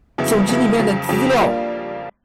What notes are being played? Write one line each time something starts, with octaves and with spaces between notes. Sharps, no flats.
F2 C#3 F#3 B3 E4
F2 C#3 F#3 B3 E4
F2 C#3 F#3
F2 C#3 F#3
G3 A#3 D4 F4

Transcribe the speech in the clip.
手机里面的资料